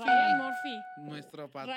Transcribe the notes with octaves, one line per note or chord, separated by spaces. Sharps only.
F#5